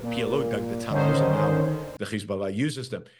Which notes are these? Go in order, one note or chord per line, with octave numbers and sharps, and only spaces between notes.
A#2
D3 D#3 C#4 D#4 C5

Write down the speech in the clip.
The PLO dug the tunnels, and now the Hezbollah uses them.